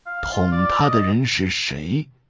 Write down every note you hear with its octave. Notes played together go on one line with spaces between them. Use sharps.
F5
F4
D5
D#5